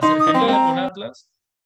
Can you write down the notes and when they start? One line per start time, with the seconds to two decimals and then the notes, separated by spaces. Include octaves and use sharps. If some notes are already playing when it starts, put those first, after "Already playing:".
0.02 D#4 C6
0.19 D#6
0.27 D#4
0.34 C4 C6
0.41 A#3
0.48 C4 A#5